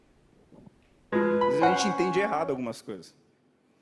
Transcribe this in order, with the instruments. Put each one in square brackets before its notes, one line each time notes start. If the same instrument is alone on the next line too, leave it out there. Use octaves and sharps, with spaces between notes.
[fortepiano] F3 G#3 [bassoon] B4
[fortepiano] B5
[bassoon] C#4 [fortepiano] C5 F#5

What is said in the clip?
A gente entende errado algumas coisas.